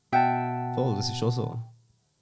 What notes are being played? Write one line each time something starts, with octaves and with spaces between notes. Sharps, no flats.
B2 E5 F#5 G5 A5